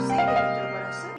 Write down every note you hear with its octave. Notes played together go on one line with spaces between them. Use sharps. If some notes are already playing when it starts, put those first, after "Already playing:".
Already playing: C3 G3 A#3
G5
F5
D#5
F5